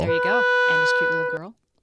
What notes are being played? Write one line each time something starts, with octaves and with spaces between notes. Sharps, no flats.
B4